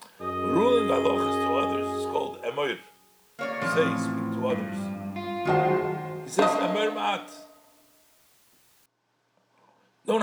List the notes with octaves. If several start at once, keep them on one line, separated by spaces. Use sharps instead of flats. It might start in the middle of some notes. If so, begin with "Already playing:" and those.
F#2 G#4 D#5
A#3 C#5 D5
A2 E3 F3 C4
G2
F4
D#3 F#3 G#3 C5 F#5
D4 D#5